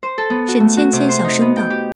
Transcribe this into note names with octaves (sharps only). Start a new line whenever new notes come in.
C5
A4
B3
F#4
A3
F#4
C3
C5
D#4
B3
G5
G4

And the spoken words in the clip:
沈芊芊小声道。